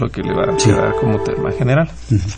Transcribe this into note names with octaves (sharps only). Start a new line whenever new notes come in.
E4 G4 A4